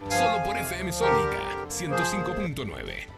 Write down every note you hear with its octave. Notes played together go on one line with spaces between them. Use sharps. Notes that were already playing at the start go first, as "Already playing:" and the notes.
Already playing: G2
F3 F5 G#5
F2
C3
F3
D3 G4 A#4
G3
D3
A#3
F3 G#4 C5
A#3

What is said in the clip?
Solo por FM Sónica 105.9.